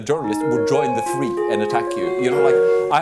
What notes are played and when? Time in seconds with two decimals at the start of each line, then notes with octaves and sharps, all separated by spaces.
0.09 G#5
0.24 D#4
0.41 A#4
0.56 C#5
0.74 G#5
0.89 C5
1.06 F4
1.22 F4
1.37 G#4
1.54 C5
1.71 F4
1.87 C#5
2.03 F#4
2.19 F#4
2.35 A#4
2.51 C#5
2.68 F#4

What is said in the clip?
journalist, would join the three and attack you. You know, like I